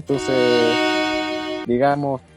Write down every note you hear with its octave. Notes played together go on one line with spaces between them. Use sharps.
D#4 F#4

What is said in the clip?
Entonces, digamos,